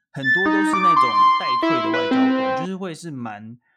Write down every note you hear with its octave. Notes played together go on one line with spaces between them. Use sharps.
A6
D#4
D6
C6
E4
B4
C4